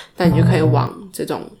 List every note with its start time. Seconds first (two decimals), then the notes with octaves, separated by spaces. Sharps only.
0.25 F3
0.31 C3
0.38 B2